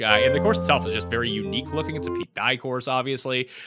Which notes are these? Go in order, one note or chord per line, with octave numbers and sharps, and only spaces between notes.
F2 C5
F3
F2
F3 A4
D3
G4
F2
F2 D#4
F2
F4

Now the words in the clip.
Uh, and the course itself is just very unique looking. It's a Pete Dye course, obviously,